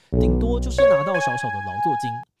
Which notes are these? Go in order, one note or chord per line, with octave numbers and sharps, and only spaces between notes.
B1
C#5
G#5